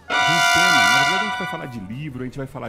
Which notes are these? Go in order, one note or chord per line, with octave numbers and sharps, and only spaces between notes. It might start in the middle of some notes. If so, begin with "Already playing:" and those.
F5 F#5 B5 D6